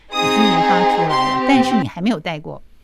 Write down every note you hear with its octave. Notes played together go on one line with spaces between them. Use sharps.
C4 D#4 G#4 D#6
C4 G4 C6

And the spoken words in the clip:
已经研发出来了，但是你还没有戴过。